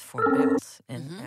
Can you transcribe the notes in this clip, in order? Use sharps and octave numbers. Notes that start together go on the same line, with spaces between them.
C4 C#4 A4 A#4